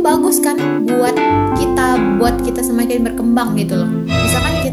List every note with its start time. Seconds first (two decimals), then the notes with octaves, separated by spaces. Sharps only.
0.58 D3 B3 G#4 C#5
0.88 E3 D#4
1.16 F#3 D4 E4 F#4 G4 A4
1.95 A2 E3 G#3 A#3 C#4
3.68 A3
4.07 F2 A#2 E5 D#6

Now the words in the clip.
bagus kan buat kita buat kita semakin berkembang gitu loh misalkan Iya,